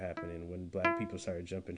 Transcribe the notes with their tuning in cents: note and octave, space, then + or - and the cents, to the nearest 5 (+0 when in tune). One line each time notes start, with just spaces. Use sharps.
E4 -15
E4 +35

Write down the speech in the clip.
happening when black people started jumping